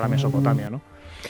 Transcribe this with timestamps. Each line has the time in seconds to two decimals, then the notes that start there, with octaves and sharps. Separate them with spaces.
0.03 B2
0.10 C#3
0.34 C#3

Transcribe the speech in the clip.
la Mesopotamia, ¿no?